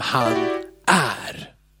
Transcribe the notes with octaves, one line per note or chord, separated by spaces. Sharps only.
E4 F#4 G4 D5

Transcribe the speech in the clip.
han är.